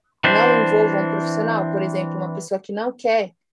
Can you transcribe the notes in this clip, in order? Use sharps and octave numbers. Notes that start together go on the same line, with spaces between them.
E3 C4 D4 C5